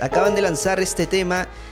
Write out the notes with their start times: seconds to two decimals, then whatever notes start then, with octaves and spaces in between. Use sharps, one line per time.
0.12 G#4 A4 D#5 E5 A#5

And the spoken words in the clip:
Acaban de lanzar este tema